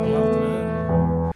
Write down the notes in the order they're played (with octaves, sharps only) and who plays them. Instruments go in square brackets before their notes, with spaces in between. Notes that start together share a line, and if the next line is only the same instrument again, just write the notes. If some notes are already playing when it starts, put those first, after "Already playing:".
Already playing: [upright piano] E2 E3 [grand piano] A3
[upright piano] B3
E2
E2